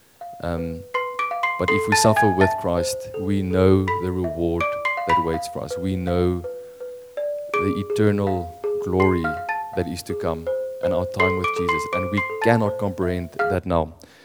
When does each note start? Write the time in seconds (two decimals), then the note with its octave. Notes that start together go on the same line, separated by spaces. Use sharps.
0.21 F5
0.58 B4
0.94 B4 C6 C7
1.19 D6 D7
1.31 F5
1.43 C6 C7
1.68 A4 C6 C7
1.92 A5 A6
2.04 E5
2.16 G#5 G#6
2.41 E5 A5 A6
2.77 C5
3.14 A4
3.51 A4
3.88 A4 B5 B6
4.24 E5
4.61 D5 D6 D7
4.85 C6 C7
4.97 F5
5.09 B5 B6
5.34 F5
5.71 B4
6.07 F5
6.44 B4
6.80 B4
7.17 D5
7.53 G#4 D6 D7
7.90 G#4
8.27 F5
8.64 G#4
9.00 G#4 C6 C7
9.24 F5 F6
9.37 F5
9.49 A5 A6
9.73 F5
10.10 G#4
10.47 C5
10.83 C5
11.20 A4 C6 C7
11.44 D6 D7
11.56 A4
11.69 C6 C7
11.93 C5 D6 D7
12.17 C6 C7
12.30 A4
12.42 A5 A6
12.66 C5
13.03 E5
13.39 G#4 F5 F6